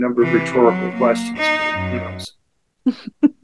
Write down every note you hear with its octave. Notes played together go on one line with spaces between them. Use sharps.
C3 E3
F#3
A#3
D#4
F#2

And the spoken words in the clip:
number of rhetorical questions, but who knows?